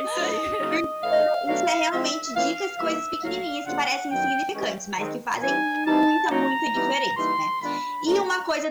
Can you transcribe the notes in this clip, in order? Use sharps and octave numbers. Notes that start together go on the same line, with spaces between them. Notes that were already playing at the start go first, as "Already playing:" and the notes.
Already playing: D#5
A2 F#3 A3 D4 F4
C#3 F#3 A#3 D#4
A2 E3 A3 F5
B2 F#3 A3 D4 F5
F3 G#3 C4 E4 E5
E3 A3 C#4 F4 F5
E3 G3 A#3 D#4 E5
A#2 F#3 A3 D4 F5
C#3 F3 A#3 D4 F4 F#5
F#2 D#3 F#3 B3 G5
E3 G#3 C#4
D#3 G#3 C4
E3 G3 C4 G#5
E3 G3 C4 A5
A#2 F#3 A#3 D#4 A#5
E3 G3 B3 D#4
E3 G3 A#3 D#4 C6
D#3 G#3 B3 D4 F4 B5
A#2 F3 A3 D4 F4 A#5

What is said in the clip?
isso aí. isso é realmente dicas, coisas pequenininhas que parecem insignificantes, mas que fazem muita, muita diferença, né? E uma coisa